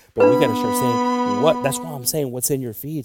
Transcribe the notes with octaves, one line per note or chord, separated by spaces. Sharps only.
B3 D4 B4 B5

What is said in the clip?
But we got to start saying, what, that's why I'm saying what's in your feed